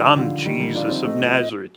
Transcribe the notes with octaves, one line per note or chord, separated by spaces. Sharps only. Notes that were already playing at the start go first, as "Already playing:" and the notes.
Already playing: D#3 G3
D3 F3 G5
F5
D#3 G3
G3 A#3
D4 F4 D5
C4 D#4
A3 C4 D#5
F3 A3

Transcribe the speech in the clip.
I'm Jesus of Nazareth.